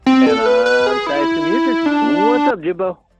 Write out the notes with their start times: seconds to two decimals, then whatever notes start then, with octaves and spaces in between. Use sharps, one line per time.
0.06 C4
0.26 A4
0.46 B4
0.66 B4
0.87 G#4
1.07 E4
1.86 D4